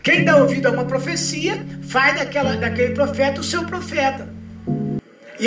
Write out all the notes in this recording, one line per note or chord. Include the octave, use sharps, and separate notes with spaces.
D3 F#3 C#4
F#2 F3 A3
D3 G#3 B3 F4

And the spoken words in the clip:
quem dá ouvido a uma profecia, faz daquela, daquele profeta o seu profeta. E